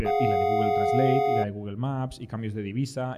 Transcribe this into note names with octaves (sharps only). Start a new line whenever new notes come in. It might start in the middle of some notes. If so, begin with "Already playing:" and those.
G#4 F5 F#5